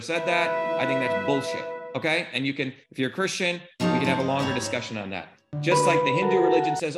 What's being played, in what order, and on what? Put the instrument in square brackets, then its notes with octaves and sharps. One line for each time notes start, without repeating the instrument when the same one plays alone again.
[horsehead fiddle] B4 E5
[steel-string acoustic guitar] B2 F3 D#4 G4 A4 C#5
C4 C5
D#5
D2 E4 G4 C#5 A#5
[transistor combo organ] D3
[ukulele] B4
[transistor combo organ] F#4 A4 A#4
F#5